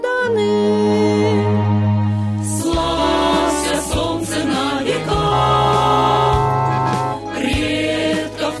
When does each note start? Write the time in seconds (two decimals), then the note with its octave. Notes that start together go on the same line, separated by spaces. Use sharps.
0.23 G#2 D#4
2.97 D4 F#4
4.89 D#3
5.31 C3 F#4 C5 E5 A5